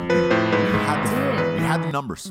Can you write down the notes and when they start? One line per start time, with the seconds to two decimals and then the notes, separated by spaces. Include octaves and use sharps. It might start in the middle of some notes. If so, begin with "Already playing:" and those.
Already playing: F2
0.09 F3 B4
0.31 A2 C5
0.52 G#2 B4
0.74 G#2
0.95 G#1
1.16 G#1
1.37 E2 B4
1.58 E3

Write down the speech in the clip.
the thing. We, had the did. we had the numbers.